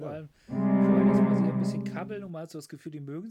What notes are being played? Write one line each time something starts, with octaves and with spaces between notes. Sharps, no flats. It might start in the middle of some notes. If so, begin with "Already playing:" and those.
C3 G3 G#3